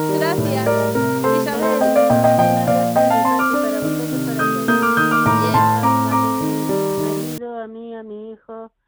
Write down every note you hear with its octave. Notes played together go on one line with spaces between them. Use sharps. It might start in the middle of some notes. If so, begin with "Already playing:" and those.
Already playing: D#3 A#4
G3
A2
G3 A#4 D5
C3 A#4
A3 A4 C5
A3
A4 C5
C4 D#5 G5
D5 F5
A#2 D#5 G5
D#5 G5
F3 D#5 G5
A#2 D5 F5
C4 D#5 G5
F5 A5
C4 A5 C6
D6 F6
D4
D#3
C3
A3 D#6 G6
A#3 D#6 G6
D6 F6
D#3 D#6 G6
D6 F6
A2 A#5 D6
A2 A5 C6
C4 A#5 D6
C4 A#5 D6
D#3
G3
D#3